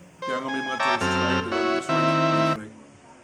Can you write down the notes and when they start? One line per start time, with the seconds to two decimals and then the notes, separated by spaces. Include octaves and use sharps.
0.22 C5
0.48 G#5
0.80 C#5 E5 G5 A5 A#5 D6
1.01 F#2 C4 A4 F6
1.52 E4 F#4 C#5
1.89 D#3 C4 E4 E5